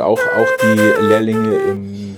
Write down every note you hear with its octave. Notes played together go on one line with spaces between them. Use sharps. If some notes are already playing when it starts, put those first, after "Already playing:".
C5
B4
C5
C5
C5
A4
A4
G4